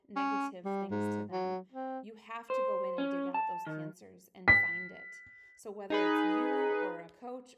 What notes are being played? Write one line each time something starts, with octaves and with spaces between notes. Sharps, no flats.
C#4
G3
G#2
F#3
C4
C5
C#4
A5
D#3
B6
D#4 G#4 B4